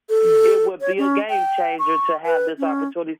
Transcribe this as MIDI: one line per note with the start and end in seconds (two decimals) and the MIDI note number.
0.09 0.65 69
0.81 0.92 73
0.98 1.18 61
1.30 1.75 79
1.79 2.14 85
2.26 2.48 71
2.58 2.87 61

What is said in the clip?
yeah. it would be a game changer to have this opportunity.